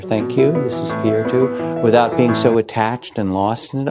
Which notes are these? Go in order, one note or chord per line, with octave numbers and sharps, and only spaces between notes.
F#3
B2
E4
B3
E3
A2
E4
B3
B3
E3
E5
A4
E3
A2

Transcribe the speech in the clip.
Thank you. This is fear too. Without being so attached and lost in it.